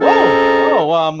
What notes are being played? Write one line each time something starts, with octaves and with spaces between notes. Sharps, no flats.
F2 C#4 G#4 A4 A#5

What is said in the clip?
"Whoa, oh, um,